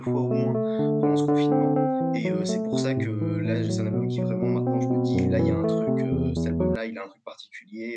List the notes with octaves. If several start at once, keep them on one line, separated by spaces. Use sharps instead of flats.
B2
A3
A3
D3
D3
D3
C4
C4
E3
F#3
A3
C3
A2
E3
A2
F#3
B2
F#3
B2
C4
B2
F#2
E3
A3
C3
E2
E2
F#3